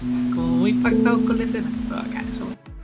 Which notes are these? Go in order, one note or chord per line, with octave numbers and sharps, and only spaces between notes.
B2
B2
A3